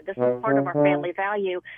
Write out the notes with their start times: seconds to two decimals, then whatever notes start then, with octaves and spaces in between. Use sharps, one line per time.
0.18 B2
0.46 C#3
0.75 D3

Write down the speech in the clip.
This is part of our family value,